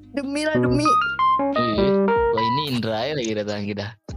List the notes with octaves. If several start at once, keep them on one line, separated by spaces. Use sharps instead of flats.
B2
D#6
F6
C6
C#4
D#5
G3
A#4
B5